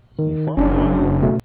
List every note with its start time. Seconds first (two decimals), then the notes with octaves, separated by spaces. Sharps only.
0.19 D#3
0.57 F#1 C#4 D4
1.22 B2 A3